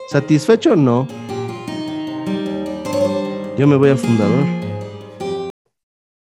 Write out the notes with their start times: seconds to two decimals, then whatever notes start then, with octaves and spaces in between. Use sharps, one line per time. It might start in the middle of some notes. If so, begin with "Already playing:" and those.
Already playing: C5
0.11 D#3
0.31 D#2
0.50 G#2
0.70 A#3
0.90 A#3
1.09 A#2 G#4
1.29 A#2 G4
1.48 A#2 F4
1.68 C3 D#4
1.88 D#3
2.07 C3
2.26 G3
2.46 D#2
2.66 G3
2.85 G2 C5
2.93 C#5
3.01 G3 C5
3.25 D#3
3.44 G#2
3.63 G#2
3.83 A#3
4.03 A#3 G#4
4.22 F3
4.41 A#3
4.62 G#2
4.81 G3
5.01 G#2
5.20 F2 G4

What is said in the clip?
¿Satisfecho? No. Yo me voy a fundador.